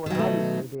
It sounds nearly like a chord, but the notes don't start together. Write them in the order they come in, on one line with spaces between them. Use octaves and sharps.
D#3 F#3 B2 A3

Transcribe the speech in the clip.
would obviously be